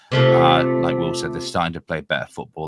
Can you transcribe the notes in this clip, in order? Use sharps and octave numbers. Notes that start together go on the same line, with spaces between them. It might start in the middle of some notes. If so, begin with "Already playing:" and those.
C3 A3 F4